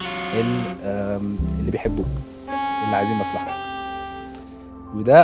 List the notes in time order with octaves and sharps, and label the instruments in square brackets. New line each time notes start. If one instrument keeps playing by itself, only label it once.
[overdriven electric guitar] F#3 F4
[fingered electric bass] C#2 E3 G3
E1 D4
B1 C#3
[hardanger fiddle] C#4
G4